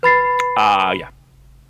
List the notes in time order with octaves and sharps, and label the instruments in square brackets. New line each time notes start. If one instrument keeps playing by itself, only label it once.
[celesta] B4 B5 A6 C7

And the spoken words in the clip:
Uh yeah.